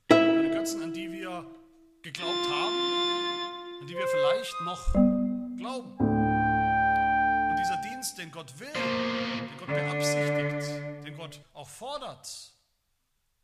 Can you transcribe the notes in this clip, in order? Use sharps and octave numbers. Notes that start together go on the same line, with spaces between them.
E4 E5
F4 A6
C5
D#6
G3 B3
D2 A2 G5
B2 F3 A#3 C5
D3 D4